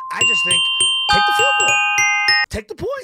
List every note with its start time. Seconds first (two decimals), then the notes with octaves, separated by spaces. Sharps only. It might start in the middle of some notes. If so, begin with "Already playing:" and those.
Already playing: C6
0.21 F7
0.51 G7
0.80 G7
1.09 G#5 D#6 G6
1.39 F7
1.60 F7
1.68 D#7
1.98 C7
2.28 A#6